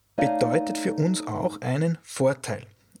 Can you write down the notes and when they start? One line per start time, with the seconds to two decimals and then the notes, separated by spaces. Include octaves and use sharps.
0.18 A3 D#4 C#5 D5 F5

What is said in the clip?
bedeutet für uns auch einen Vorteil.